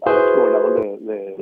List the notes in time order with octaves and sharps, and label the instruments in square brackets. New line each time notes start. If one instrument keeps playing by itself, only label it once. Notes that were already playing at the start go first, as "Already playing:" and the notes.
[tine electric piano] E4 F#4 G#4 B4 C5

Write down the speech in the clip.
ex gobernador de,